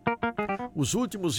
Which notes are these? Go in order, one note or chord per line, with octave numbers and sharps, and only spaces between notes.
A#3 A#4
A#3 A#4
G#3 G#4
G3 G4
B3